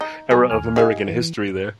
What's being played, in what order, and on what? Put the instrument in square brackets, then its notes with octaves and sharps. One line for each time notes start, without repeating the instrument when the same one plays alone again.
[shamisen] D#4
[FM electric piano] B2 F#3 [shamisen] G#4
[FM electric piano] D#2 G#5 F6
[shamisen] D#4 G#4 F5 [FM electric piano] G4
[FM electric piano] E3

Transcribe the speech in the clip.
era of American history there.